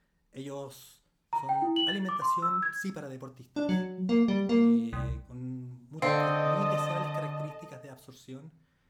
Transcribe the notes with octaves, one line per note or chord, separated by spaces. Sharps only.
A#5
G5
E4
F#7
A6
D6
C6
E6
G#6
D4
F#3
A#3
G3
A#3
C2
D3 C4 D#5 F5 A5